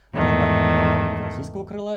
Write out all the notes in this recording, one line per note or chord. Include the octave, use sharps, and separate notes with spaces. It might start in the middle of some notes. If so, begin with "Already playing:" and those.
E2 G#2 D#3 A3